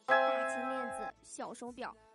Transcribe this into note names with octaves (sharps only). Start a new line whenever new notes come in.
C4 E5 G#5 E6